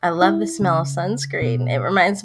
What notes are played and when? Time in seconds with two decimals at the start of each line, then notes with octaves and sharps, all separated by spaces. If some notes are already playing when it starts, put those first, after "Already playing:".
0.22 E4
0.61 C#3
1.42 B2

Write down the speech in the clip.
I love the smell of sunscreen. It reminds